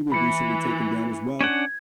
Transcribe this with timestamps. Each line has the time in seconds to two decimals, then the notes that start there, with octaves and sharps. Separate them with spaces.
0.12 E3 B5 C#7
1.40 C#4 D4 F#5 G#6